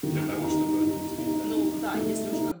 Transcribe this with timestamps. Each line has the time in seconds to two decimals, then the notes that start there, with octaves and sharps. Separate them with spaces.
0.03 D#3
0.42 D#4
0.81 D#4
1.18 D#4
1.57 D#4
1.94 A3
2.32 D#4